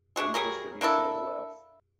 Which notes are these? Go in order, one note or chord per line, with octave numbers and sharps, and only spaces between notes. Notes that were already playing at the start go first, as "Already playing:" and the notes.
A3 D4 F#4 G#4
F#3 G3 G#4 A#4
A#3 D4 E4 A4